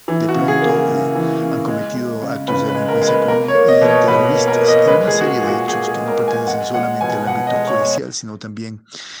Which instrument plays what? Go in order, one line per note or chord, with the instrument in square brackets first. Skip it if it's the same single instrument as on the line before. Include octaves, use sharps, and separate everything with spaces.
[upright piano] E3
F#4
C#3
G#4
A#3
G#4
C#3
E3
C#3
G#3
G#3
C#3
C#3 B4
B4
G#3
A#4
G#3
B4
A#3 A#4
C#5
A#3
D#5
B2
C#5
B2 B4
A#3
A#4
A#3
D#5
G#3 B4
G#4
G#3
F#4
G#4
A#2
F#4
A#2 G#4
G#4
G#3
A#4
G#3
G#5
G#3 F#5
G#3 F#5
B2 G#5
B2 F#5
D#5
G#3
C#5
G#3